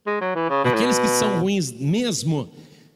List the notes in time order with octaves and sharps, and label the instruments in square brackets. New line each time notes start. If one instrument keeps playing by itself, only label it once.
[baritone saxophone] G#3
F#3
E3
C#3
B2
A2
B2